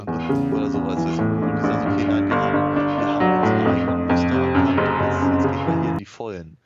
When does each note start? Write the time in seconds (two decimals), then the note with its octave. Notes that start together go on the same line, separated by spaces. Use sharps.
0.07 E2
0.29 C#3
0.52 C#3
0.74 E2
0.97 E3
1.19 A2
1.42 A#1
1.64 A#1
1.86 G2
2.08 G2
2.31 G1
2.53 G1
2.76 D4
2.98 D4
3.20 F#3
3.43 A2
3.65 F2
3.88 F2
4.10 F2
4.32 C3
4.55 F#2
4.77 F#1
5.00 F#1
5.22 F#2
5.44 C#3
5.67 E3